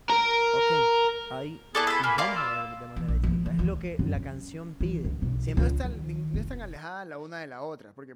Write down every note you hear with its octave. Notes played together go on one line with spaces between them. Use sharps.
A#4
B3 E4 G#4 A4 D5 A5
A4 B5
A#3 G#5 B5
A#3 F4 D5
E6
E3
A#1
F3 A#3
E3
D2 E3
F#2
C#4
E3
C#2
B1
C#2
D#3
F1